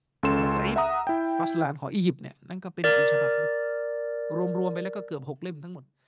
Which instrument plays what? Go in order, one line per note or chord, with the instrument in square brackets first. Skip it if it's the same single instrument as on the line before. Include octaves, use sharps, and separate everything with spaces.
[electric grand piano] C#2 C#4 A4 C6 E7
E5 F#5 A#5 D#6
E4 G5
[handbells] A#4 D5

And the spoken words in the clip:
มุฮัมมัดไซด์รอสลานของอียิปต์เนี่ยนั่นก็เป็นอีกฉบับนึงรวมๆไปแล้วก็เกือบหกเล่มทั้งหมด